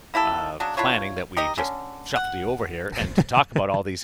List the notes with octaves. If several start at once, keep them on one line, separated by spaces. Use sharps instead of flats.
A#3 E4 G4 A4
C#3 F#3 D4
D4 E4 F4 C#5
D#4 G4 A#4 D#5
D3 C#4
F#5